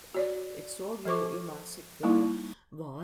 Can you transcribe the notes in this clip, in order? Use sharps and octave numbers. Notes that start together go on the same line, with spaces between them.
F#4 C#5 D5
F3 A4 C5 C#6 D6
G3 A#3 D#4 E4